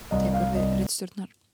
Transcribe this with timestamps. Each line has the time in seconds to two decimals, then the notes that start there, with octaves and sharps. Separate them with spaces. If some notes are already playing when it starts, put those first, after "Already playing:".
0.11 C2 D#5
0.34 F5
0.55 C2 D#5